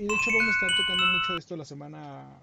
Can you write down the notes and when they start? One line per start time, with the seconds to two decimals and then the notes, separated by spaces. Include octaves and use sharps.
0.09 C6 E7
0.19 D#7
0.30 C#7
0.39 F#6 D#7
0.69 C6 F#7
0.94 F#7
0.99 E6 E7